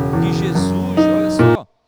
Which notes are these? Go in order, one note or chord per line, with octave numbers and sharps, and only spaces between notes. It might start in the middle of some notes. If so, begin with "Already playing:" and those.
Already playing: E1 C#3
E2
F#2
D#4
A#2